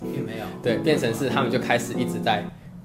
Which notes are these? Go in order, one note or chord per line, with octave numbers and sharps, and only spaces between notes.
F#3 B3 E4 A4
C#3 E3 A3 C#4 E4
A#2 F#3 A3 C#4
F3 G#3 B3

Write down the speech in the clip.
并没有，对，变成是他们就开始一直在